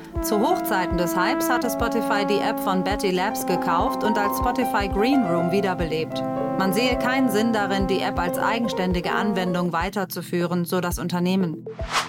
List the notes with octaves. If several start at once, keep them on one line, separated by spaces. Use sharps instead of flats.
E4
F5
F5
C#4 E5
C4
G5
G#5
A#5
C6
A#5
C6
C6
A#5
C4 G5
G5
F5
E5
F5
C4 E5
C#5
C#5
C#5
E5
C#5
C4
C5
C#5
C5
A#4
G4
A#3 G#4
C#5